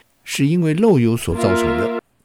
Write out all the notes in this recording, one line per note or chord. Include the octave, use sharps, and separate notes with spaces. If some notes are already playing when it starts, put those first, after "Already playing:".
A#3 F4 A#4 E5 F5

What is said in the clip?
是因为漏油所造成的。